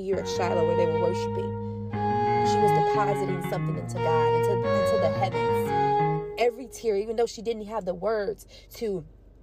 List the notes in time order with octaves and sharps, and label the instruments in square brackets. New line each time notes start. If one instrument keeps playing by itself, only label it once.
[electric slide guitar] F#2
[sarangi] A#4
[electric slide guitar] G#2
[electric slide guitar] G#2 [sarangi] G#4
[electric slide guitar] A#2
A#2
F#2
G#2
D#3
C#3
C#3
F#3
C#3 F#3
D#3
A#2
[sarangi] A#4
[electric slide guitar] G#2 [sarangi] C#5
[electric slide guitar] F#2
G#2
A#2
[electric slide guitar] A#2 [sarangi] A#4
[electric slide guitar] G#2
[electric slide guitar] C#3 F#3 [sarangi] G#4
[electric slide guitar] D#3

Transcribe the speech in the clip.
year at Shiloh where they were worshiping. She was depositing something into God, into, into the heavens. Every tear, even though she didn't have the words to